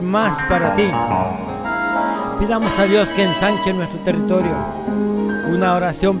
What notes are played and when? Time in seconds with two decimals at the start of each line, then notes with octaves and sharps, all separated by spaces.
0.22 D3
0.39 C4
0.50 A#3
0.64 G2
0.78 C#5
0.93 A#2
1.11 F#2
1.46 C4
1.64 E4 F5 A#5
1.94 C#4 D#4 E4
2.15 G3 G#4
2.62 C#4 D#4 E4
3.06 E5 B5
4.10 G#3
4.40 D2
4.58 G4
4.87 G#3
5.29 G6
5.43 A#3
5.62 E6